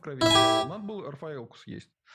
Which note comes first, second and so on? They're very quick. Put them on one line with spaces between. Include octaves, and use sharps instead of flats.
E4 E5 G#5 G4